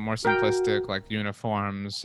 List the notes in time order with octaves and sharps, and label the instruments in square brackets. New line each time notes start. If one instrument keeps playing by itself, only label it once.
[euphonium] F#4 [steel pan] A#4 G5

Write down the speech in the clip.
more simplistic, like uniforms,